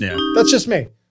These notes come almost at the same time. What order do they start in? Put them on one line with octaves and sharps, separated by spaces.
G4 C#4 D#4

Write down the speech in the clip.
Yeah. That's just me.